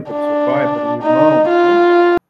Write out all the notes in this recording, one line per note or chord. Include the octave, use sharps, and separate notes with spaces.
D4
D#4
F4